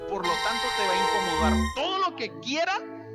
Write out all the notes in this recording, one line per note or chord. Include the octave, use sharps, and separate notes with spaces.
A4 G5 A#5 C6 A#6
A#4
D2